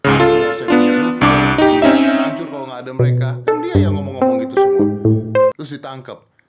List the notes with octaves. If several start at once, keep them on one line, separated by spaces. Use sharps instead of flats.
C#2 G#2 C#3
F4 A4
B3 D4 F4
C2 D4 D6
D#4 G4
C4 C#4 D#4 E5
B2
A4
G2
C4
G4
G#2
A2
C5